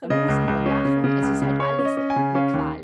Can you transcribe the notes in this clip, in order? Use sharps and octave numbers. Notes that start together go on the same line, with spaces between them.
C#3 D#5
C#2
C#2
C#4
C#3
C#3
C#2
C#3
C#4 C#5
C#4
D#5
C#4
G#5
C#3
C#4 F5
D#2